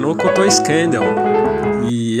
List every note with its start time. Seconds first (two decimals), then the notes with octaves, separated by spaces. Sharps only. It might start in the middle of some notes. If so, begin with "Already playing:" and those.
Already playing: A2
0.09 G#3
0.19 B4
0.27 G#3 C#5
0.36 B4
0.48 A2 F#4
0.67 A2
0.87 A2
1.01 B4
1.05 G#3 A4
1.17 F#4
1.24 G#3 G#4
1.34 A4
1.44 D2
1.63 G#2 G#4